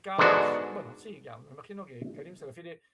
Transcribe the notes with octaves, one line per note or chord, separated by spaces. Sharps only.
G#2 D3 G#3 B3 D4 F#4